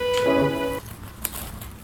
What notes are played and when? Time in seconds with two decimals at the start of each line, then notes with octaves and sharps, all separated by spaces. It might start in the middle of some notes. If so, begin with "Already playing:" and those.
Already playing: B4
0.26 C#4 E4 G#4